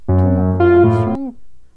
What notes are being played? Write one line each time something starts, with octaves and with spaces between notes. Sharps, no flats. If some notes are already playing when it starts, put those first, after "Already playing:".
F#2
F4
A2